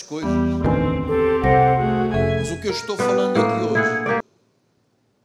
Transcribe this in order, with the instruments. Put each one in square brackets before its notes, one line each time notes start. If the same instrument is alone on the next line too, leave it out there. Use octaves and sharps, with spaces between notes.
[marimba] E2 E3 B3 [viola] G3
[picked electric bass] A1 D2 D#3 [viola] C4 [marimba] B4 G#5
[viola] C4 G4 [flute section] A4
[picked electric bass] C2 [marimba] G3 A#6 [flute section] A4 C5 F#5
[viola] A3 F#4 [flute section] G#4
[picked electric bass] F1 [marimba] C#4 G#4 A4 [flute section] E5 [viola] G#5
[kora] A#4
G3 B3 D4 B4
A2 A#3
E4 G#4 F#5
A#3 G4 A#4 D5